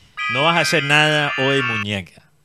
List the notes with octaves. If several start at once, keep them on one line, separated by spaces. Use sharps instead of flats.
D#6 G#6 B6 D7 D#7 G7
F6 G6 C7
F6 D#7 F#7 G7
D6 A6 C7 F7
C#6 F6 C#7 E7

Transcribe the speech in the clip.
no vas a hacer nada hoy, muñeca.